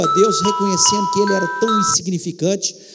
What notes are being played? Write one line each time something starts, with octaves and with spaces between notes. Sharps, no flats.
E6
B5
B5
G6
E6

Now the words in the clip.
a Deus, reconhecendo que ele era tão insignificante,